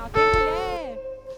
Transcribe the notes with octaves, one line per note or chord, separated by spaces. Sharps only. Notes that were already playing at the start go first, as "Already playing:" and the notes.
A4